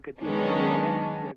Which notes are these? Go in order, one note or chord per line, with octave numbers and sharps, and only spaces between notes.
D#3 F#3 G#3 B3 C#4 D4